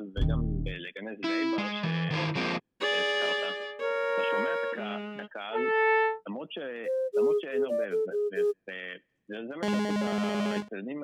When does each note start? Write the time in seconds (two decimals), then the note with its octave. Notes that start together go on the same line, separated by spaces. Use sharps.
0.17 D#1 D#3
1.24 E4
1.58 G#3
1.83 E3
2.11 D#3 E3 C5
2.35 F3 G#3 A#3 C4
2.80 G#4 D5
3.80 A#4 C#5
4.75 G#3
5.53 A4
6.85 C5
7.13 G#4
7.53 G#4
7.69 D5
7.91 A4
8.12 G#4
8.36 G#4
9.63 G#3